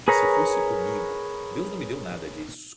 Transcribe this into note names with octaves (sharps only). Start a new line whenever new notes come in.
G#4 A#4 B4 C#5 A#5